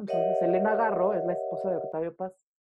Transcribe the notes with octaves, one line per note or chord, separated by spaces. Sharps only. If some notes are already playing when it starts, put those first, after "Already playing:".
G4 A#4 C#5 D#5 E5 F#5